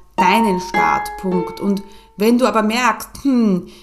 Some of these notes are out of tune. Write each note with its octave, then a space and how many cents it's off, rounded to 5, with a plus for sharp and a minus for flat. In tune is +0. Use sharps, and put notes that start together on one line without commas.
A#5 -20
G#4 +10
A4 +30